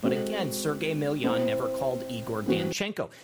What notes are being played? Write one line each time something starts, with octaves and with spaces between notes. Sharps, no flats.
G#3 C4 F#4 A4
C4 E4 C5
E3 C4 F#4